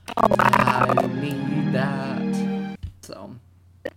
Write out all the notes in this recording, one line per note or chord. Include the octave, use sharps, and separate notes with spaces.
B2 G#3 G#5
A#5
C3 F3 G#3 A5
G#5
D#3 G3 A#3 G#5
A5
D#3 G3 A#3 G#5
G5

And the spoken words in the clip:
I need that. So